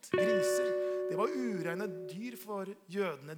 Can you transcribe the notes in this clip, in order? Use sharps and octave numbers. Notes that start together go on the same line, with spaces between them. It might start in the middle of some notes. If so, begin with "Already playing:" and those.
F#4 D5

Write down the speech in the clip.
Griser. Det var ureine dyr for jødene.